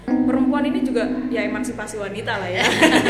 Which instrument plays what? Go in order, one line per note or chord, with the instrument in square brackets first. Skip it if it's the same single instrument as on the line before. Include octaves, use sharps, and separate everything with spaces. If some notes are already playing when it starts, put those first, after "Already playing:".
[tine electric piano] B3 C4 D#4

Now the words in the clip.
perempuan ini juga ya emansipasi wanita lah ya.